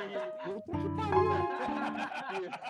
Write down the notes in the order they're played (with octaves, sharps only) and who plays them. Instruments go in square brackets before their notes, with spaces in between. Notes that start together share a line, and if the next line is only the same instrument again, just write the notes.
[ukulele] D#5
[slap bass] F#2 D3 F3 [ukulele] D4 E4 B5
[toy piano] F#4 [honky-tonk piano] G#5 C6
[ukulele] F5
[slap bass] A3 [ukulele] D4